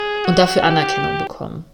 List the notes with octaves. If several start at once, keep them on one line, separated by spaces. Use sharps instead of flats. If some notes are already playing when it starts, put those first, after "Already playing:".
Already playing: G#4
F#4
G4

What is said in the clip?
und dafür Anerkennung bekommen.